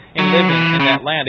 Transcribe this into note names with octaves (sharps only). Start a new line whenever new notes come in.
F#3
E3
C#3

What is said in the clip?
in living in that land.